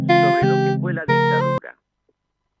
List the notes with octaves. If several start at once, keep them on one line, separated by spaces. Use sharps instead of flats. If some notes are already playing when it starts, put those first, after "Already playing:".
Already playing: C#3 E3 G#3 C4
F4
C#3 E3 G#3 C4 G4
C#3 F3 A3 A#4
C5